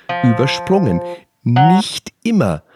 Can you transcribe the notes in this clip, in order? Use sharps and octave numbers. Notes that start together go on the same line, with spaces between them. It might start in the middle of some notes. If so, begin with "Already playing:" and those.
F3
F#3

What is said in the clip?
übersprungen. Nicht immer.